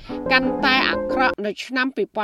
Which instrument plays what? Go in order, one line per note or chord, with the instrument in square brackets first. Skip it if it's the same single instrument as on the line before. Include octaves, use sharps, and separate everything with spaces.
[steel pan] B3 D4 G#4
[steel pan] F3 [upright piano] C5
[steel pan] B3 D4 G#4
G#3
D4 F4
[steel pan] G#3 [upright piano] C5
[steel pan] D4 F4 [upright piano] C5